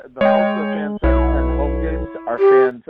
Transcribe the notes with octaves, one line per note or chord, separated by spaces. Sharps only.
G#3 C#5 D#5 G5
B1 E4 C#5
G4